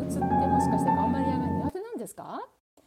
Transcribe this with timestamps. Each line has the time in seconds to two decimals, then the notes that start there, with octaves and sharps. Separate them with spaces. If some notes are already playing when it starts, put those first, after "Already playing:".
Already playing: F2 C#3
0.11 F#3
0.21 G5
0.30 F2 G#5
0.49 C#3 G#5
0.59 A5
0.68 F2
0.87 F#2 A5
1.06 F#1
1.25 D#3
1.44 F#1